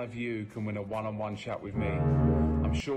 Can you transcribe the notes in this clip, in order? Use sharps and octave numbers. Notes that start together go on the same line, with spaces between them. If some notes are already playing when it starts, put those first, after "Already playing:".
D#2 C#3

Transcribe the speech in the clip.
of you can win a one on one chat with me. I'm sure